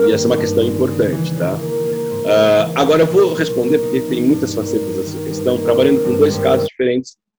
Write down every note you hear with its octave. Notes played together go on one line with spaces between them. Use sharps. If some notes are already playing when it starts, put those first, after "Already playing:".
Already playing: G2 G3 A#3
D#3
G2
G#3
C#3
E3
C#3
A#3
A#3
G#2
G#1
E3
C#4
A#2
B1
A#3
D#4
E3
G2
A#3
G2
D#3
G2
A#3
G#1
G2
G#1